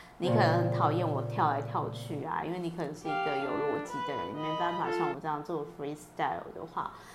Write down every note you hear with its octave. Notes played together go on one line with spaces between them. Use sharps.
A#2 C#3 C4
G4 F5
D4
B4
D#5 B5
F4 A4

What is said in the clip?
你可能很讨厌我跳来跳去啊，因为你可能是一个有逻辑的人，你没办法像我这样做 freestyle 的话，